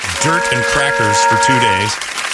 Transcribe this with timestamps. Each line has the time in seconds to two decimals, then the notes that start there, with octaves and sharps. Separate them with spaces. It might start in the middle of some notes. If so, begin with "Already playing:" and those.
0.15 A#3 C#4